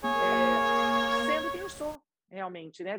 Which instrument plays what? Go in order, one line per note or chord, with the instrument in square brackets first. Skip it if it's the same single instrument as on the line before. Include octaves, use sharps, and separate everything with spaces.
[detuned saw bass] A#3 [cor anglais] G#4 [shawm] C#5